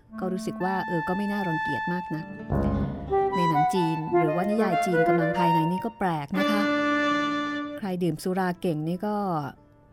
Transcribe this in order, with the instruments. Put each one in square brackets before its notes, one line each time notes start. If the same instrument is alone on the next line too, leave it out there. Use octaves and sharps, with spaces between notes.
[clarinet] A3
A5
[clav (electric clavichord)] G1 C#2 G#3 [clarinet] G3
[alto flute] G4
B5
F#5
A5
F4
D#5
A3
F5
B4
F4
D5
A#5
[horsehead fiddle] D4 D5